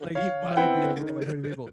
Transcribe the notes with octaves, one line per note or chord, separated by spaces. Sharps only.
C#5 F5
B3 C4 E4 B4 F#5 G5
D#3